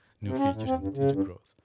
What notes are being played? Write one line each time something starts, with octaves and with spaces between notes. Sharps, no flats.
C3
C#4
A2
C4
G2
C#3
G2